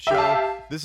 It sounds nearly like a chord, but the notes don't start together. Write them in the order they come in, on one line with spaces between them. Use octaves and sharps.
E5 G4 F5 A5